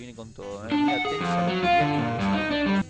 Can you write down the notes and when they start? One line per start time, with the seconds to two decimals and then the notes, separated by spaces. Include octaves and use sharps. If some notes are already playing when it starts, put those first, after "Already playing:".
0.72 D4
0.88 F#5
1.05 G#4
1.20 F2
1.48 F#3
1.63 F4
1.80 D3
1.98 A#2
2.19 G2
2.33 D#4
2.51 D4
2.66 G3